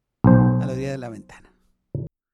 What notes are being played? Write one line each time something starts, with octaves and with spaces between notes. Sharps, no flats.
B1 C5